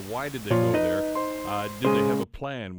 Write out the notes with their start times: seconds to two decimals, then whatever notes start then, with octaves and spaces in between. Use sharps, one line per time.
0.51 A#2 F3 F4 C#5
0.74 D#4 B4 D#5
1.15 C5 C6
1.85 C#3 G#3 G#4 C5